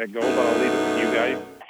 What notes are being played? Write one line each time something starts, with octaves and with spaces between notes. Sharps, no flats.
F#2 B2 A3 B3 D#4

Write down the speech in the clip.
it go, but I'll leave it with you guys.